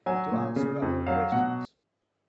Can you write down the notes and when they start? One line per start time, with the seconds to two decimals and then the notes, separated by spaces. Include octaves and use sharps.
0.06 F#3 G#5
0.32 A#2
0.56 C#3
0.82 F2
1.07 F#3 F5
1.32 B2 F#5